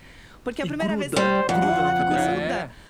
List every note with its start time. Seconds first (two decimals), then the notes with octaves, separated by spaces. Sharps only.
1.16 G3 C5
1.49 F2 F#5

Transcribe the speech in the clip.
Porque a E primeira gruda, vez. gruda ela na cabeça. gruda.